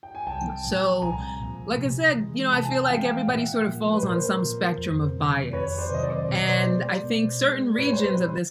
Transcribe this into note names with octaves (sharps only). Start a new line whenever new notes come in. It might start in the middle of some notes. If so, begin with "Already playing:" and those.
G5
G#5
C2 G5 A5
A#2 F3
C2 G#5 A#5
A#2 F3
C3
E3 G#3
C3 A5
G#5
G5 A5
E3 G#3 F5 G5
F5
A#2 E5 F#5
F3 A#3
B4
A#2 A#4 C5
F3 A#3
F2
C3 D#3 F#3
F2 B4 C#5
C5 D5
C3 D#3 F#3 D#5
C5 D5
B2 D5
D#5
C5 D5
G#3 B3
B2
G#3 B3
D5
A#2 B4 C#5
C5
B4
G3 B3 D4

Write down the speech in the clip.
So, like I said, you know, I feel like everybody sort of falls on some spectrum of bias. And I think certain regions of this